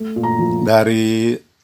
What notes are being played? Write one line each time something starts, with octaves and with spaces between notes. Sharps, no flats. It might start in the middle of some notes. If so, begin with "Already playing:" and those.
Already playing: A3
A#2
A#5
F3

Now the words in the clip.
dari